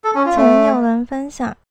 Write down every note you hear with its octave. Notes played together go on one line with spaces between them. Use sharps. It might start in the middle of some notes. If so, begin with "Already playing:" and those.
A4
C#4
F4
A3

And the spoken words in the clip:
曾有人分享，